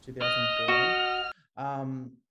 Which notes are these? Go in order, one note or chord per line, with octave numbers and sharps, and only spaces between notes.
D#5 F6
F#4 F6